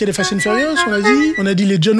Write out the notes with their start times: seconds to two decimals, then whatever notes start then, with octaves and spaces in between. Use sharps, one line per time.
0.19 F#4 G#6
0.39 B6
0.48 F#4
0.57 A#6
0.76 F4 G#6
0.91 F#6
1.04 G#4 A#6
1.20 B6
1.34 B6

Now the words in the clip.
il y a les Fast and Furious, on a dit, on a dit les John